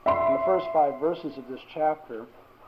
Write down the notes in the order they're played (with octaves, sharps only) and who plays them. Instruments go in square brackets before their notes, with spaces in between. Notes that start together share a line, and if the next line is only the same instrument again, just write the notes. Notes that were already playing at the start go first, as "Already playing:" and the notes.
[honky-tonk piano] E5 C6